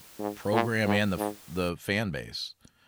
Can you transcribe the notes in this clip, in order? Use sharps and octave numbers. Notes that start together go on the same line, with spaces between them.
G#2
A#2
G#2
G#2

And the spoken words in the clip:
program and the the fan base.